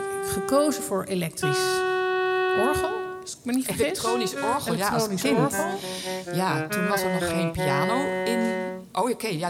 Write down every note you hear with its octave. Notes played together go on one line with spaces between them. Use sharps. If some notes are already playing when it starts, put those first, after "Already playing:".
Already playing: G4
F#4
F#4
C#4
A3
G3
F#3
F#3
F3
D#3
G#3
G3
F#3
F3
E3
F#3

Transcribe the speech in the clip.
gekozen voor elektrisch orgel. Als ik me niet vergis. Elektronisch orgel, ja, als Elektronisch kind. orgel. Ja, toen was er nog geen piano in... Oh, oké, ja,